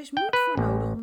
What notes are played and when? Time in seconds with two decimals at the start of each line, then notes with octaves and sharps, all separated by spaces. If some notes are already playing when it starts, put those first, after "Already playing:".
0.17 G5
0.33 B4
0.57 A1